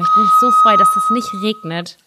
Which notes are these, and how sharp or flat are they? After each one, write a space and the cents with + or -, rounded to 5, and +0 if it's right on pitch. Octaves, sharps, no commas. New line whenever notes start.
D#6 +25